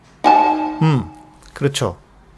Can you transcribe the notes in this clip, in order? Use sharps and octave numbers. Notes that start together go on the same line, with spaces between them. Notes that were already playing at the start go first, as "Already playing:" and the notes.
D#4 G#5 A5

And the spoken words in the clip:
음, 그렇죠.